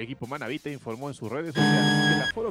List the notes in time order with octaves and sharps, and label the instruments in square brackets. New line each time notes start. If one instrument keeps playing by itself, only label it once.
[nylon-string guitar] D3 D#3 G#3 [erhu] G#6